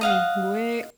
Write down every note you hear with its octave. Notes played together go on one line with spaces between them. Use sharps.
D#5 F5 F#5